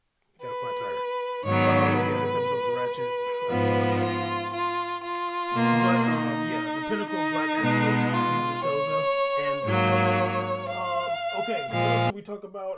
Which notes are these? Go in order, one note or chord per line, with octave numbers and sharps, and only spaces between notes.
B4
G#2 D#3 F#3 B3 C#5
B4
B4
G#2 F3 B3
F4
F4
F4
B2 A#3
D#4
D#4
B2 G#3 B3
F4
C#5
G#2 F#3 A#3 C#5
F5
A#2 F3 G#3 F5